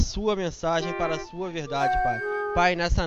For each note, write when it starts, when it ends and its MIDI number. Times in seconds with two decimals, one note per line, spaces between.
0.77 1.21 65
0.77 1.21 67
0.77 1.21 75
1.24 1.52 81
1.66 1.76 70
1.66 1.76 86
1.79 2.56 66
1.79 2.08 78
1.79 2.56 91
2.19 2.60 68